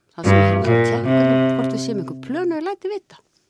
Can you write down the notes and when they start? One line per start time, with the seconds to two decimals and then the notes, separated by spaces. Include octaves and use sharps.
0.24 G2
0.65 A#2
1.05 C3